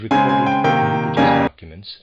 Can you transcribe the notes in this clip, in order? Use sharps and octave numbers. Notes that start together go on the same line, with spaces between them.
C#3 G#3 C4 G#5
G#5
G5
C3 D#3 A#3 G5
F2 C#3 G3 A#3 G#5